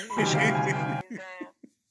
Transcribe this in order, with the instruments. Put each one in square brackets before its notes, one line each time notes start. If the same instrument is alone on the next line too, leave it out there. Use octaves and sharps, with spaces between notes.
[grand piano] B5
D2 C3 D#3 G3 G#5
G5
F5
G#5
G5